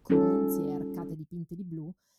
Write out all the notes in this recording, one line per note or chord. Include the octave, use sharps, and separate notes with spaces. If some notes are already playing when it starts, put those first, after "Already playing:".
G3 C#4 D#4 F4 A4